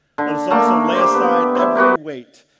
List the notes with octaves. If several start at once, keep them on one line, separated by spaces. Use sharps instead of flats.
D3
A3 A#3 A#4
G4 C5
B3
E4 C5
B3 F#4 G4 A#4